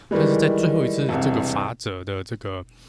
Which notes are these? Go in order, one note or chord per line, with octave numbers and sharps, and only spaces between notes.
D#3 E3 G3 G#3
E1 C2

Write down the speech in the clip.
但是在最后一次这个罚则的这个